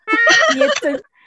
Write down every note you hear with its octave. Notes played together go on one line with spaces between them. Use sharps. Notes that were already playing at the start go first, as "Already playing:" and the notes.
A4
A#4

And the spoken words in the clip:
你真